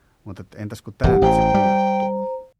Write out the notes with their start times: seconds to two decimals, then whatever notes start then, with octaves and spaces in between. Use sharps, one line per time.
1.04 D1 G1 E3 G4 F#5
1.22 A1 C5 G5 A#5
1.54 G3